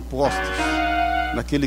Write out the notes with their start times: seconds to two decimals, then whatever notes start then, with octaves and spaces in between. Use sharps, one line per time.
0.24 F#2
0.58 D#4 F5 F#5